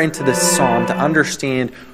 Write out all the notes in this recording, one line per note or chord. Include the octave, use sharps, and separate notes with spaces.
F3 F#3 B4 D5 A5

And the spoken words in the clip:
into this psalm to understand